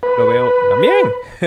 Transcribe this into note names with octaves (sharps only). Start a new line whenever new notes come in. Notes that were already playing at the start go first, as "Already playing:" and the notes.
B4